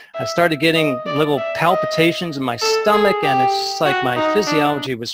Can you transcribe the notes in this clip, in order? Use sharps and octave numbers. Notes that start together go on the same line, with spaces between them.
E5
D#5
D5
E5
D#5
A4
G#4
G4
F#4
D#4
D4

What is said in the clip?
I started getting little palpitations in my stomach and it's just like my physiology was